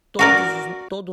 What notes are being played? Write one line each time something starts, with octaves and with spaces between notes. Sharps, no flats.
F#4 A#4 D5